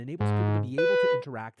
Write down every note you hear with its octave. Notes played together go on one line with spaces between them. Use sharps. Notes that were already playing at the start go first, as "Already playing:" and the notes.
G#2
B4